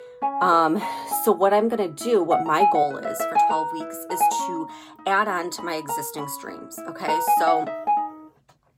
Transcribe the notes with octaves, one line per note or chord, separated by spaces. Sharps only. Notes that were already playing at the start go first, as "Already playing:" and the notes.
Already playing: B4
C#4 G#5
B5
A#4 A#5
C#4 A#5
E4 G#5
E4
E4
E4
E4 F#5
A#5
E4 G#5
F#5
B4
E5
E4 E5
G#5
B4 A#5
E4
B4 A#5
G#5
A#5
C#4
D#4
D#4
D#4 B5
D#4 B5
A#4 A#5
C#4 B5
E4
E4
B4 A#5
G#5
D#4
F#5
D#4 E5
G#5
D#4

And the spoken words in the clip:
Um, so what I'm going to do, what my goal is for 12 weeks is to add on to my existing streams. Okay. So